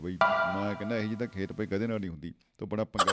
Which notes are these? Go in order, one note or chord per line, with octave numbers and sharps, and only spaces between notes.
E5 G5 B5 D6 F6